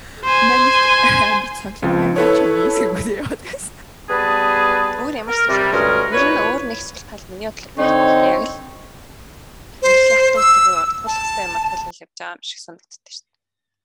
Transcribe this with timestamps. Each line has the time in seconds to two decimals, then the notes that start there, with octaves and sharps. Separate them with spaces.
0.25 C5 G#5
1.83 C#2 F3 C4
2.16 E4 A4 B4 C#5
4.09 G3 B3 G#4 B4 A5
5.27 A#4
5.48 C3 G3
5.71 D2 G2 G#3 C#4 A#4
6.12 C2 A#2 B4 C#5
7.78 D3 C4 D#4 C#5
9.82 C5
10.36 E6
11.06 A5